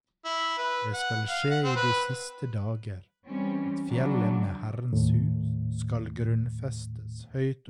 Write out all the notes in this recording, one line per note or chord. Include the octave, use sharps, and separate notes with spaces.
E4
B4
F#5
F5
F#5
C4
B4
E3 G3 C4 C#4
C#3 E3 F#3 D4
D#2 A2